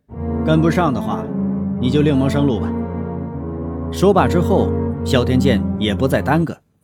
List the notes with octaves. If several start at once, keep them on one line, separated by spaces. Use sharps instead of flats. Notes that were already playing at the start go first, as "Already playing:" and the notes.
E2 C#3 A#3
F2 C#3 A3
G3
F2 C#3
A3
F2 C#3 A#3
E2 C#3
F2 C#3 A#3
F2 C#3 A#3
G3
F2 C#3
F3